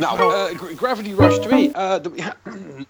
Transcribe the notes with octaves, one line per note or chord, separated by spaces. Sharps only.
A#4 C#6
G#2 D4 B4 D#5
C4 D4